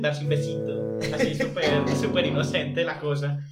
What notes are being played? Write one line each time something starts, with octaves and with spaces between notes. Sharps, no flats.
A2 B4
D2 G2 C#3 B3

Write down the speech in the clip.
darse un besito, así súper, súper inocente la cosa.